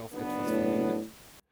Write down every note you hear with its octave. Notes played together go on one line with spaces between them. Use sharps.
F#1 B3 D4
A2